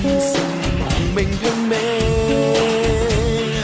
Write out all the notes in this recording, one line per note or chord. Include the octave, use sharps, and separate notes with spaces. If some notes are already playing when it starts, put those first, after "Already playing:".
C#4
C#4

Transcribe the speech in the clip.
性亡命拼命。